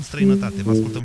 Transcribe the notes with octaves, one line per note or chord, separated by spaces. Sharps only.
G3
A2